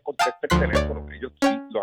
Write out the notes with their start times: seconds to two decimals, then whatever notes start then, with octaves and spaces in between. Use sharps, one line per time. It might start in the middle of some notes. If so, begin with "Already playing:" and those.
0.19 F5 G5 A5 D#6 G6
0.50 D2 F3 C6 F#6 B6
0.73 D2 C#5 D5
1.42 C#4 C#5 G5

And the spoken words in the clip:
conteste el teléfono. Ellos sí, los